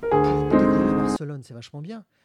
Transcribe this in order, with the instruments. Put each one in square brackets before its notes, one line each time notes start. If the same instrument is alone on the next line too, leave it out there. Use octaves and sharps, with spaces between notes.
[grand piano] A#4
D2 G#4
D3 G#3 C4 D#4